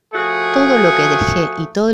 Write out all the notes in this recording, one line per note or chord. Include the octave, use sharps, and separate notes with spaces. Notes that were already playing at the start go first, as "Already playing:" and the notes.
F3 A3 F#4 G#4